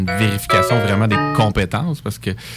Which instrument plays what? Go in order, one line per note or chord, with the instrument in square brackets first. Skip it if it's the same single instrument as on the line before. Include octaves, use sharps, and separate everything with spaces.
[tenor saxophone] E3 [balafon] F5
[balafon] F#4 C#5 B5 [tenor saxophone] E5
[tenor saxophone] A#3 [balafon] D#5
[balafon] D3 D4 [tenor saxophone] D#5